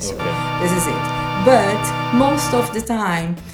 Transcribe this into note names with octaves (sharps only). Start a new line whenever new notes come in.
B2 D#3 D5 A5 D6 F6